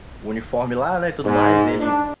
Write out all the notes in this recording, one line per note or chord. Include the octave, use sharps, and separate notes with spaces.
G#2
D4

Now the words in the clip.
o uniforme lá, né? E tudo mais. Ele